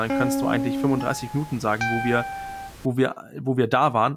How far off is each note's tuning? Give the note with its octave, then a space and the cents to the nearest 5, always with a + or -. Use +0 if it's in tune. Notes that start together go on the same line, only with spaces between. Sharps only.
C#4 -20
G#5 +30
G5 -5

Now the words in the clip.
Dann kannst du eigentlich 35 Minuten sagen, wo wir, wo wir, wo wir da waren.